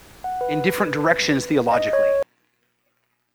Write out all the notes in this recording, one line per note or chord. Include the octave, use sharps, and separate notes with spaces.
F#5
B4
D#5
C#5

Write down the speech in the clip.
in different directions theologically.